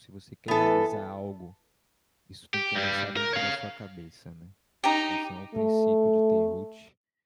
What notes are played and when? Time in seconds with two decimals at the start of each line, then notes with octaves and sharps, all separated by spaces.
0.48 E3 B3 A4
2.54 G4
2.75 G2 G3
3.17 A#4
3.33 C#5 F5
4.84 D#4 G4 A#5
5.55 A3